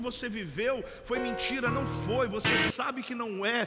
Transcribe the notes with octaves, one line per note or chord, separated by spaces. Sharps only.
F#4 A#4 C5
D#2 A#2 C#6
D#3 E3 F#3 A3 D#4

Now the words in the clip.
você viveu foi mentira mentira, não foi, você sabe que não é.